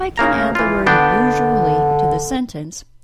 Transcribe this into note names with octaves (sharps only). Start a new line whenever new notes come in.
C#3 A#3 A#5
E3 F4
D3 B3 D4 G5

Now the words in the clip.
I can add the word usually to the sentence,